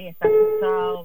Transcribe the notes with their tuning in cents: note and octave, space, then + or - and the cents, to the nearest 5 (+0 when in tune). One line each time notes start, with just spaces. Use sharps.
A4 -40